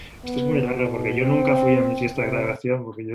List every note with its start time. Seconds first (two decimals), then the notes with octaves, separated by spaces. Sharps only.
0.24 B3
0.72 B2
1.23 C4
2.15 C3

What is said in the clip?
esto es muy raro porque yo nunca fui a mi fiesta de graduación porque yo